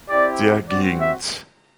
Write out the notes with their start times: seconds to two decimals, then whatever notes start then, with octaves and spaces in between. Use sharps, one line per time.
0.08 C4 E4 G4 D5
0.68 C4 F#4 D5
0.99 E5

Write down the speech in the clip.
der Gegend